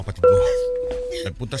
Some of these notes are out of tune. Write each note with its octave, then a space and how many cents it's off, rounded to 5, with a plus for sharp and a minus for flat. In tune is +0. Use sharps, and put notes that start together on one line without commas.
B4 +10